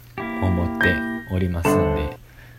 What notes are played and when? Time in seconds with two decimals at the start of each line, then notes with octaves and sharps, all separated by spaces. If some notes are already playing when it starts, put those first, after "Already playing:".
0.18 A#3 E4 G4
0.81 G6 A#6
1.65 G1 A4 C5 F#5 A5